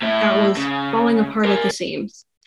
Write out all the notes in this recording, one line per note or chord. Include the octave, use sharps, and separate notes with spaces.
A2 E4
C#3
A#4 G#5